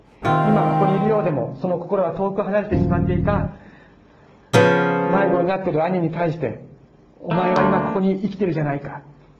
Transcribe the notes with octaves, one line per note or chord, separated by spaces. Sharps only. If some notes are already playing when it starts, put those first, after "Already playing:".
C3 D#3 C4 F4 G5
D#1 F#2 F3
C#3 F3 B3
A3 A#3 D4
D2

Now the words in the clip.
今ここにいるようでもその心は遠く離れてしまっていた迷子になっている兄に対して、お前は今ここに生きてるじゃないか。